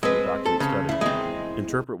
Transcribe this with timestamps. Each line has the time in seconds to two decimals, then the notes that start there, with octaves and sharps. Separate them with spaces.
0.03 G#3 C4 B4
0.46 A4
0.60 C#3
0.89 E2 E4
1.01 G#3 C4